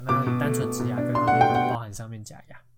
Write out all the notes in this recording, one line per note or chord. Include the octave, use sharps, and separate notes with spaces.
B2 D6
B2
A3
B2
B2
D4
D4 C6
F#5
A3
G5
B2
F#5